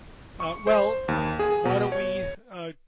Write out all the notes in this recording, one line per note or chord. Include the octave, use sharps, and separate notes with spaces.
C#6
C5
D#2
G#4
B2
C#5